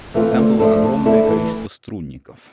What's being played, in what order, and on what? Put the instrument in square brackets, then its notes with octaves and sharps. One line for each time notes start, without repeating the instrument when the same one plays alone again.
[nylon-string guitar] E3 A3 C4 F4
D3
F3 A3 D4 A4
F2
D3 A3 E4 A4
E3